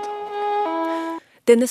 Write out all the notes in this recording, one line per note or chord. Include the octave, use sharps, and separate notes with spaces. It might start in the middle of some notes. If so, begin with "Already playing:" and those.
Already playing: G#4
G#4
E4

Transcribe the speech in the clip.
dag. Denne